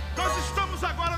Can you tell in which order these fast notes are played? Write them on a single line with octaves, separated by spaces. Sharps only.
B4 C#6 D#5 G#5 A#5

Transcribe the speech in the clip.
Nós estamos agora